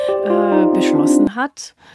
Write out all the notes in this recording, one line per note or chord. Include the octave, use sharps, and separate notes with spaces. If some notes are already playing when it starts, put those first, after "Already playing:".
Already playing: C5 D5
G4
F4
D#4
C4
D4